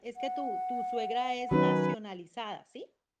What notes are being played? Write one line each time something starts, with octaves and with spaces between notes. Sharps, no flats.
F#5
D#3 F#3 C#4 D#4 B4